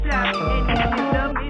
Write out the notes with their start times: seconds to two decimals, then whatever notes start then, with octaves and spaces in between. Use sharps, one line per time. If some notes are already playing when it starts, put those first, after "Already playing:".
0.11 G3 E6
0.34 D6
0.41 D#3
0.69 A#3
0.76 F5
0.97 C#4 D5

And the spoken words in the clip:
top. And if you love me,